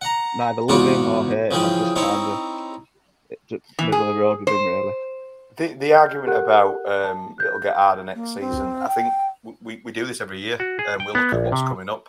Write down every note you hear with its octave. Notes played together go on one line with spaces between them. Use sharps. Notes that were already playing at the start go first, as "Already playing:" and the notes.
F#5 A#5
E2 G#2 F4 F#4 F#5 D6
C#3 E3 F3 G#4 G5
C4 D#4 E4 C#5
E3
G#4
C5
F6 G6
G4 A4 A#4 F#5 F#6
A5
F#6 G6
A#3
C4
G5
F#4
G#4
G5
B3
A#1
C3